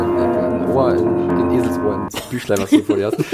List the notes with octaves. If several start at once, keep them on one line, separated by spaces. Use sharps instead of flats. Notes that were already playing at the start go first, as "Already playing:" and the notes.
Already playing: F#1 F2 F3 F5
B3 D#5
F5
F2 D#5
F#1
F3
F#1
F2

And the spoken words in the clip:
in, in, in Ohr, in, in Eselsohr, ins Büchlein, was du vor dir hast.